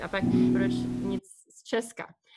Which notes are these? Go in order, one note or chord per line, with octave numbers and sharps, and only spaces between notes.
E2 B2 F#3 C#4 E4